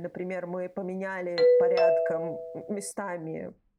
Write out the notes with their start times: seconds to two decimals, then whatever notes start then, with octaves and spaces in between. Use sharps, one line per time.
1.38 B4
1.77 E5